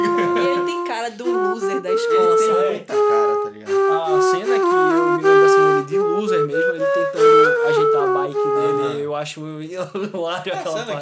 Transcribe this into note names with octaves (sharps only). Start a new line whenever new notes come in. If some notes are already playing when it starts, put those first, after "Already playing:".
Already playing: F4
F4
F#4
G4
A4
A#4
A4
G#4
G4
F#4
G4
F4
F#4
E4
F4
G4
G4
G#4
A4
B4
C#5
A4
B4
A#4
G#4
A4
G4
F#4
G#4